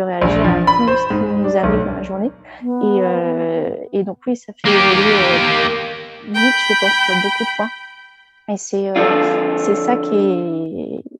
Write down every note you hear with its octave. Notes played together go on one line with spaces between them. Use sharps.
A#1
F3
B5
C5
G#2
D4
B1
B3
A#3 G4
G5 B5
D3 F3 D4 F4